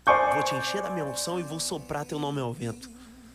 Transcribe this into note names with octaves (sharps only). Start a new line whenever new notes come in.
C5 D5 G#5 C#6 G6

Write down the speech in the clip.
Vou te encher da minha unção e vou soprar teu nome ao vento.